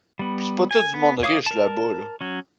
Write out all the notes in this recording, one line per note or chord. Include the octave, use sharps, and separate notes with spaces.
G3 B3
G#5
B3
C#5 F5 D6 D#6
A#4 A5
F#3 C#4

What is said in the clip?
Puis c'est pas tout du monde riche là-bas, là.